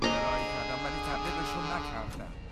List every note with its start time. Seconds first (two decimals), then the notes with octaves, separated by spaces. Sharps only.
0.02 D3 G#4 D#5 A#5 D6